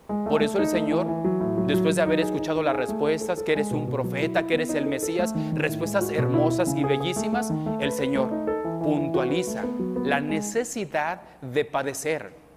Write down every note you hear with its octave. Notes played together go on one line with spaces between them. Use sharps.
G#3
A3
A3
D#4
A3
E3
E3
F#3
A2
F#3
F#3
F#3
D#4
G#4
D#4
D#4
G#4
A3
G#4
A4
A4
G#3
B2
B2
F#3
E4
E4
B3
D#4
A4
A4
A3
D#3
D#3
A2
G#3
F#4
B2
E4
E4
C#3
G#4
G#4
A3
A3
D#3
A3
B4
B4
A3
D#4
A4
E3
E3
E3
F#4
B4
A3
B3
F#3
B3
B3
G#3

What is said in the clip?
Por eso el Señor, después de haber escuchado las respuestas, que eres un profeta, que eres el Mesías, respuestas hermosas y bellísimas, el Señor puntualiza la necesidad de padecer,